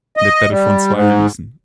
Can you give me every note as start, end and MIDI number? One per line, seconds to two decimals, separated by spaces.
0.17 0.48 75
0.51 0.93 55
0.93 1.26 44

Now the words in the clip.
mit Battlefront 2 releasen.